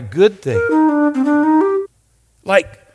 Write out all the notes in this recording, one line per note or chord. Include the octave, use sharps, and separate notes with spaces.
A#4
D#4
D4
C4
D4
D#4
G4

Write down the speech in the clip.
good thing. Like,